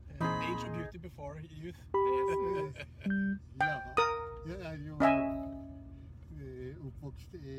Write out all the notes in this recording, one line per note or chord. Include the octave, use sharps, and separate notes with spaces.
A#2 E3 C4 D#4 G#4 B5
G4 B5
G3 G6
G5
A#4 D#6
C#4 D#5 E5 G#5